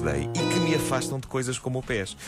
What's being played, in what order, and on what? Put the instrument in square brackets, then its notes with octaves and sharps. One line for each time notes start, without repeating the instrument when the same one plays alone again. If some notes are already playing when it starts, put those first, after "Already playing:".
Already playing: [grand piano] A#2
[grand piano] F3 A#3 D#4 [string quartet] B4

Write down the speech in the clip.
Day e que me afastam de coisas como o PES.